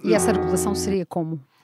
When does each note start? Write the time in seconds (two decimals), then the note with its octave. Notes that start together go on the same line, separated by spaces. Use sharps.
0.14 F2 F#4
0.32 D#3